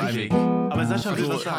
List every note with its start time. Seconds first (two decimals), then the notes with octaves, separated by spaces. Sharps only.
0.30 F3 G#3 B3
0.75 A#2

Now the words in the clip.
Einweg. Einweg. Aber Sascha richtig sagen.